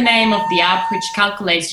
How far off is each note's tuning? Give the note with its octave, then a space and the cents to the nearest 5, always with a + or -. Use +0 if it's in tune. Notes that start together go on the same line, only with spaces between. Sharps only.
A#5 -45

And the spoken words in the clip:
name of the app which calculates